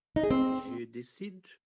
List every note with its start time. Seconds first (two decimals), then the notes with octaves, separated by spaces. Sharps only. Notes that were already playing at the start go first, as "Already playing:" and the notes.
0.16 D#4
0.23 G#4
0.31 C4